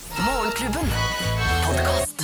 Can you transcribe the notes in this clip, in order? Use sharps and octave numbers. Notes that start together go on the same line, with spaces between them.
A#4 A5 A#5 E6 F6
G#4
B4 D#5 B5 C#6 F#6
A4 F#5 C6 C#6 E6 G6
C4 F#4 C5 C#5 D#5 E5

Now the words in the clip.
Morgenklubben. Podkast.